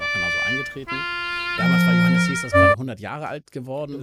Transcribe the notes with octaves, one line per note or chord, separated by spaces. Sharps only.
D5
F4
F3 A#4
F#2 D5